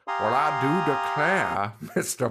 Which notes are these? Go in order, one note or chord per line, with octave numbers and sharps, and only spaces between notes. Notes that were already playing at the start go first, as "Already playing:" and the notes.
G4 F5 G#5 A#5 C6 D#6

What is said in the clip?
Well, I do declare, Mr.